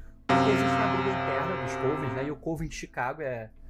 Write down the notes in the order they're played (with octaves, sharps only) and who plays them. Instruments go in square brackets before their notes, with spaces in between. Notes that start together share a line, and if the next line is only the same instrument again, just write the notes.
[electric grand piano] F#2 C3 F5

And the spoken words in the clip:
Porque existe uma briga interna dos Covens, né? E o Coven de Chicago é